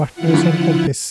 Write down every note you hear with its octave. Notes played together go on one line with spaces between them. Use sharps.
D3 F3 E4 F4 F#5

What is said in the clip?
vært en sånn kompis,